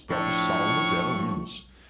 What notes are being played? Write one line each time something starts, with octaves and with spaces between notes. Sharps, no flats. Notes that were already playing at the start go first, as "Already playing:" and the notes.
A2 F3 D4 A4 C#6